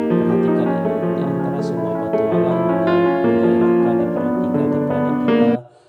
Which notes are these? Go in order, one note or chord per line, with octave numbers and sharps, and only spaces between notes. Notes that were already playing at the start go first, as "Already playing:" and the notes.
Already playing: A#3 D#4 G4
F3
G4
D#4
C#4
A3
F3
C#3
C#4
A3
E4
C#4
A3
F3
E4
C#4
F4
C#4
A#3
F3
F4
C#4
D4
B3
F#3
D3
D4
B3
D4
A#3